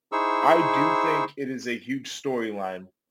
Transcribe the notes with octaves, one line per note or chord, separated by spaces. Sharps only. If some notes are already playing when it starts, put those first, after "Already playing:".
D#4 E4 G#4 C5 C#6 E6